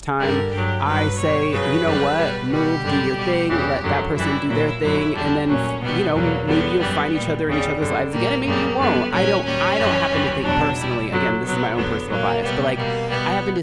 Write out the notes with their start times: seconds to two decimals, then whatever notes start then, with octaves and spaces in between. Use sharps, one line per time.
0.19 G2 D3 G3 A#4
0.52 G2 F#3 G4
0.85 G2 F#3 B4
1.18 B2 C#5
1.23 G3
1.51 F#2 C#3 F#3 B4
1.84 F#2 C#3 G3
2.17 B2 G3
2.50 B2 G3 G4
2.83 F#2 D3 G3
3.17 B2 G3
3.49 E2 C#3 E3 G4
3.83 F#2 D3 F#3
4.15 F#2 E3 G3 E4
4.48 A#2 F#3 E4
4.82 F#2 D3 F#3 E4
5.15 E2 D3 G3 D4
5.47 A#2 F#3 C#4
5.80 B2 G3 B3
6.14 E2 B2 F#3 A#3
6.47 E2 D3 G3 B3
6.80 F#2 E3 G3 B3
7.14 A#2 G3
7.47 E2 C#3 G3
7.79 F#2 D3 G3
8.12 A#2 G3 A#3
8.45 F#2 C#3 G3 A#3
8.78 F#2 D3 G3 B3
9.11 A#2 F#3 C#4
9.45 A#2 G3 C#4
9.78 F#2 E3 G3
10.11 F#2 E3 G3
10.43 E2 B2 F#3 D4
10.76 B2 G3 E4
11.09 F#2 D3 F#3
11.43 B2 F#3 B3
11.76 E2 D3 F#3 B3
12.09 A#2 F#3 A#3
12.42 B2 G3 B3
12.75 B2 G3 A#3
13.09 B2 G3 B3